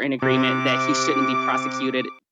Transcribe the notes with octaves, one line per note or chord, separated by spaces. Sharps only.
C3 D6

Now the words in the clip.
an agreement that he shouldn't be prosecuted